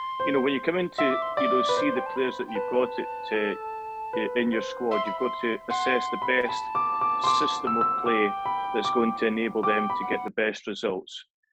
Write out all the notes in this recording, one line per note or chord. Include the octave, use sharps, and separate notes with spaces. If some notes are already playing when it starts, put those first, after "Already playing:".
Already playing: C6
C5
E5 C6
D6
C6
D5 D6
B4 B5
C5 C6
G5
A5
B5
G5
B4 A5
A4
B4
C5
E5 C6
B5
C6
F#5 C6
B5
G5
A5 B5
D6
D6
C6
D6
E6
E6
F#5
G5 D6
B5
D6
G5 D6
B5
F#5